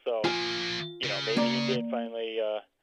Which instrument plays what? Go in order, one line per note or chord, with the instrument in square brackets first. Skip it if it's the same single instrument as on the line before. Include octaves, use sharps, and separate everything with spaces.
[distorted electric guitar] F3 A#3 [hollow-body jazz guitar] F4 G#5
[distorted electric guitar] C#3
[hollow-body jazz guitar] A#3 D5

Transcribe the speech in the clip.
So you know, maybe he did finally uh,